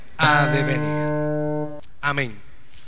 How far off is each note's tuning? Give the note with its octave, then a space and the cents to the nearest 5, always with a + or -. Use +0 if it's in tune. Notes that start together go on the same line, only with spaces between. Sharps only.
D3 +40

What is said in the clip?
ha de venir. Amén.